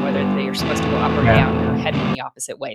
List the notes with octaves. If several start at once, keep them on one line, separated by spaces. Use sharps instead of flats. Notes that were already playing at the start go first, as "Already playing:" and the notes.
Already playing: G3 B3 D4 G4 B4
E2 C3 E3 A3
D3 G3 A#3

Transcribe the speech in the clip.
Whether they are supposed to go up or yeah. down, they're heading in the opposite way.